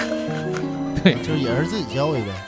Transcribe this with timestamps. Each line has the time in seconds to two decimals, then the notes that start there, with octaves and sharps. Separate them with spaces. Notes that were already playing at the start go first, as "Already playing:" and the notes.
Already playing: A#3 D#4
0.11 D#4
0.28 D#3
0.45 F#3
0.62 C#4
0.79 C#4
0.97 C#4
1.14 F2
1.31 F2
1.48 F2